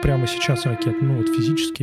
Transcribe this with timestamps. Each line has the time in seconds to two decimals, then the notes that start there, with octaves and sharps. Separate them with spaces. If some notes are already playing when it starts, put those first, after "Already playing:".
Already playing: F4
0.74 E4
1.15 E4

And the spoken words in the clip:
прямо сейчас ракету. Ну вот физически